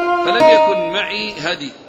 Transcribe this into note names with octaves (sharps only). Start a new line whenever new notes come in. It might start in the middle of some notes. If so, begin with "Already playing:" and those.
Already playing: F4
D#4